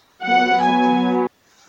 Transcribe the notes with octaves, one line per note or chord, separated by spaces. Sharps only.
F#3 B3 F#5
G#5